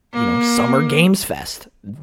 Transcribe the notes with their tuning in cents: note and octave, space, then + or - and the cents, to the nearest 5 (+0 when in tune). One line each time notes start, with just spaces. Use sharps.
A#3 +30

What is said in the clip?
You know, Summer Games Fest."